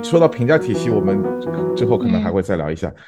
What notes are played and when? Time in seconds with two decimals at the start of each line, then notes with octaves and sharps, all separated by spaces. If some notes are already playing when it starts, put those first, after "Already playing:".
Already playing: A#3
0.57 F#3
0.74 E3
0.91 F#3
1.07 A#3
1.24 B3
1.46 E3
1.58 F#3
1.69 E3
1.80 F#3